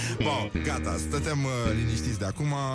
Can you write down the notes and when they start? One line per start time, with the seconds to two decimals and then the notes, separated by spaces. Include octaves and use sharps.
0.20 G#2
0.55 D#2
1.65 D#2